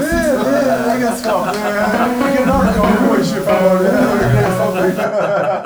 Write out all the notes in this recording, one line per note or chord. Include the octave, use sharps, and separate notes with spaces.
B3
G3
A#3
B3
C#4
B3
E3
F#3
F#3
F#3
A#3
G3
C#4
D3
F#3
C#4
B3
A#3
B2
E3
F#3